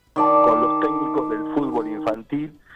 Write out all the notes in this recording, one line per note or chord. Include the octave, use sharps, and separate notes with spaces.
D#3 D5 A5